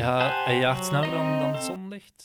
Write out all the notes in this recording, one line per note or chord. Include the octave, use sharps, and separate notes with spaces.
G4 C5 F#5 G#5 A5
F#3
C4 D#4 D#5
C4 A4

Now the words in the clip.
Ja, hij jaagt sneller dan, dan zonlicht.